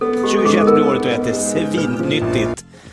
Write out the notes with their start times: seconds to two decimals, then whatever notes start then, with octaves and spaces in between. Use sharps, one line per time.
0.01 B3 A4
0.24 G#3 G4
0.38 A4
0.45 G#2 G#4
0.62 A4
0.67 B3 A#4
0.89 B3
1.12 B3
1.33 G#3
1.56 G#3
1.77 A#2 B4
1.99 F3
2.21 A#1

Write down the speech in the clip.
2021 blir året och jag äter svinnyttigt.